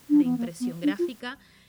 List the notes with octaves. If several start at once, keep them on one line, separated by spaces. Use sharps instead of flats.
D4
B3
A#3
B3
D4
F4